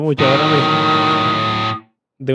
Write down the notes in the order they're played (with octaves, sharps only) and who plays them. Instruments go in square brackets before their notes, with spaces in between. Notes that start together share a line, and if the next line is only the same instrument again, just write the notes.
[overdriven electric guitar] A2 F#3 [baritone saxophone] D#3 [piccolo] D#6